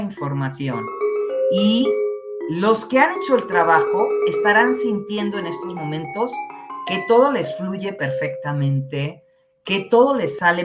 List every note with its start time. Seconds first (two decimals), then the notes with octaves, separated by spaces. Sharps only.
0.17 F4
0.73 G4
0.88 A#4
1.01 G#4
1.16 A#4
1.29 C5
1.58 A#4
1.85 G#4
2.41 F4
2.69 D#4
2.97 F4
3.15 G4
3.34 A#4
3.52 G#4
3.64 A#4
3.76 G#4
3.87 A#4
3.99 G#4
4.10 A#4
4.22 G#4
4.34 A#4
4.45 G#4
4.57 A#4
4.67 G#4
5.20 F4
5.34 G4
5.43 D#4
5.48 F4
5.62 A#4
5.77 G5
6.04 G5
6.33 G#5
6.50 A#5
6.70 C6
6.87 F5
7.44 D#5
7.99 C5
9.68 A#4
10.23 G#4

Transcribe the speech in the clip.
información. Y los que han hecho el trabajo estarán sintiendo en estos momentos que todo les fluye perfectamente, que todo les sale